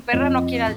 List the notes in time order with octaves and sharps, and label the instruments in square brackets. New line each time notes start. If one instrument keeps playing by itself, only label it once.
[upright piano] F2 F3 C4 D#5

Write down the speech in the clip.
perra no quiere al